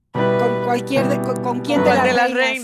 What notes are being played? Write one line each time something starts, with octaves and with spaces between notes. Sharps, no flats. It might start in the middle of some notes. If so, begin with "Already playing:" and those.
B2 G3 B3 E4 B4
B2 G3 B3 E4
G2 F#3 A3 B4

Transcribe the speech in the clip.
¿Con cualquier de- con, con quién ¿Con de, cuál las, de las reinas?